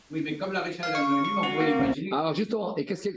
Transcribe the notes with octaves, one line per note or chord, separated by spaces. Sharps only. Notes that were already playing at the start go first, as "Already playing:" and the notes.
F5
C#6
C#6
F#4
A#3
C2